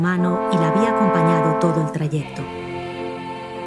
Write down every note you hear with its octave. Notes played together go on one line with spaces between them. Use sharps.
A3 C4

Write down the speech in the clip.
mano y la había acompañado todo el trayecto.